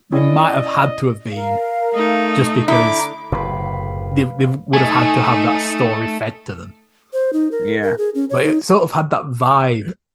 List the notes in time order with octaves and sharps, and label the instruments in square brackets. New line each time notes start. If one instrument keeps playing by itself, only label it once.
[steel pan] C#4 E4 [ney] D5 [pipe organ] D#5
[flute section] A#4 F5
[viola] A3 D#4
[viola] D3 D6 [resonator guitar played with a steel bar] E4 [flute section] A#5
[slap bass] F#1 A2 C3 [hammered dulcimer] B4 F5
[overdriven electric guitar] A3 [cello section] D#4 [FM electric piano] G#5
[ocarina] C5
D#4
A#4
A#4
G#4
C#4
C#5
D#4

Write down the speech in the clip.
they might have had to have been, just because they they would have had to have that story fed to them. Yeah, but it sort of had that vibe